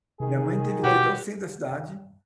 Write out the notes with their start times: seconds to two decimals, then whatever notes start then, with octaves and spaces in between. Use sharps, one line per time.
0.20 C3 D#3 G#4
0.84 B2 F#4 G4 B4 C#5